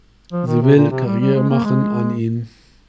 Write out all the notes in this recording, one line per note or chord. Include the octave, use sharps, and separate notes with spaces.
F3
D#3
C3
A#2
C3
G3
G3
G#3
A#3
G#3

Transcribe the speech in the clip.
Sie will Karriere machen an ihn.